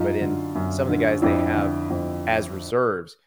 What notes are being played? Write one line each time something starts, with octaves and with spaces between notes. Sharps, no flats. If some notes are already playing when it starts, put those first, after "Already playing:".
Already playing: F#2 D#4 F4
D3
F#2
D3
F2 D4 E4
D3
F2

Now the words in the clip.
but in some of the guys they have as reserves.